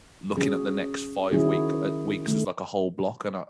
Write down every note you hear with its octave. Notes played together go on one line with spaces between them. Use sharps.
F#3 C#4 G#4
D#3 F#3 C#4 E4 G#4
D#3 A3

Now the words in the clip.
looking at the next five week uh, weeks as like a whole block, and I,